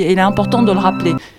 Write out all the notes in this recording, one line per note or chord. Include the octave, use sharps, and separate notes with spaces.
C3 G3 C4 E6